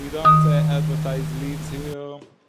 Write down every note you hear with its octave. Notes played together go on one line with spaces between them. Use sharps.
D#3 D#6